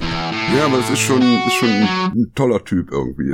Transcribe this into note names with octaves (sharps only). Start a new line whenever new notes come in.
E2
A2
F#4
B3
F#3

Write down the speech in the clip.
Ja, aber es ist schon, ist schon ein toller Typ irgendwie.